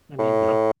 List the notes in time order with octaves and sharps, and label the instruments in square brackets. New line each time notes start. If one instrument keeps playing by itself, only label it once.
[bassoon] A2